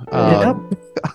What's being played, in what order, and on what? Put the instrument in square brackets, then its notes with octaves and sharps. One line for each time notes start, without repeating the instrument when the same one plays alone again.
[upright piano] A4
F3
D4
B4